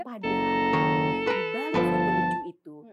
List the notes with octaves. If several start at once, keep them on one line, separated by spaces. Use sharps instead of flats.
F#1 A4 A#5
D#3 C#5
B4 A#5
G1 F3 B4 C5 A5